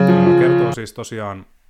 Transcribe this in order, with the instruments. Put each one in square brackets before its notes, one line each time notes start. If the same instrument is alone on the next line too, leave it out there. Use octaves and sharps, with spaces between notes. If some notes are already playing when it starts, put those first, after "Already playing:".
Already playing: [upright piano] C#3 [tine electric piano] F#3
[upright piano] F3
[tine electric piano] F4